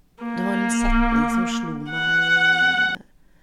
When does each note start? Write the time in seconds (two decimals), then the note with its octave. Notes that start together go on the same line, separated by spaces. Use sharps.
0.24 A#3
1.91 F#5